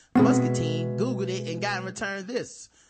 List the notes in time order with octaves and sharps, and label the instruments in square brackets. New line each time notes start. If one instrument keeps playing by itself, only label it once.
[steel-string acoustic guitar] B2 G#3 E5 [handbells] B3 C4 G#4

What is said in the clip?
Muscatine, Googled it, and got in return this.